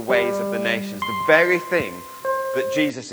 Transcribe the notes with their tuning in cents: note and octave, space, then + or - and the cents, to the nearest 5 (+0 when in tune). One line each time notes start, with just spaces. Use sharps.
G3 +20
C6 +5
C5 +25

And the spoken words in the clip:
ways of the nations, the very thing that Jesus